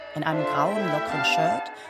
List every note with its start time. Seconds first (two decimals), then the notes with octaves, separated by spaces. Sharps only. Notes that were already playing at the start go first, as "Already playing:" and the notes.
0.28 D4 F4 A4 C5 E5
0.68 A3 E4 A4 E5 G5
1.08 B3 D4 G4 F5 A5